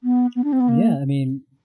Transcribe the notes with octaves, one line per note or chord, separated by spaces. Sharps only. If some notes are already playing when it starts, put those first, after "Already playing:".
B3
B3
D4
C4
B3
A#3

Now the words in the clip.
Yeah, I mean,